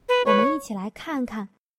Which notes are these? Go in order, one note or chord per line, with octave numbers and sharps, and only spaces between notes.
B4
B4 C#5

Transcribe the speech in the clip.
我们一起来看看